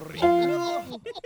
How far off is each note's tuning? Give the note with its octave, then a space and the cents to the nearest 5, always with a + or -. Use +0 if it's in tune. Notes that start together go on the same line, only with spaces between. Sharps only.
F4 -20